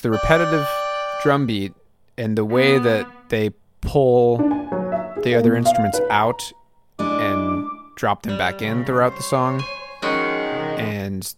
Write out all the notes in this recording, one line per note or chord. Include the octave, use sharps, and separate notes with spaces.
D5 G5 F#6
B3
D4
G#5
F#3
E5
G#4
A#3
B2
F5
B4
A#5
G#3 D4 E4 D6
G3
C#3
C5 C#5
G#5
D#3 F3 G#3 C#4 F#4 G5
C3 E3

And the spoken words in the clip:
the repetitive drum beat and the way that they pull the other instruments out and drop them back in throughout the song and